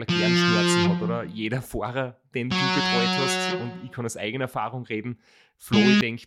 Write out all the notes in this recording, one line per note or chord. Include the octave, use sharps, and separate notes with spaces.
F3
F#3
G#3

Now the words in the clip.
er gern Schmerzen hat, oder? Jeder Fahrer, den du betreut hast, und ich kann aus eigener Erfahrung reden, Flo, ich denke,